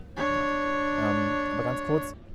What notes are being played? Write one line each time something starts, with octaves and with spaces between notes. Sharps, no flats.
D4 C#5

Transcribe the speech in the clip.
Ja. Ähm, aber ganz kurz,